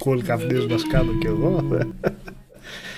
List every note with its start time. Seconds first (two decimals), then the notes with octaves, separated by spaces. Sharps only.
0.18 G3
0.25 E3
0.40 B4
0.54 G#4
0.69 E4
0.83 D#4
0.95 E4
1.20 E3
1.30 D#3
1.41 C#3
1.56 C#3
1.71 B2